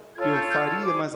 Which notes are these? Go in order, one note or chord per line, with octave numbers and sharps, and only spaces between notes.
F4 A4 C#5 G#6
G6
G6
G#6
G#4 C5 D6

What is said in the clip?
que eu faria, mas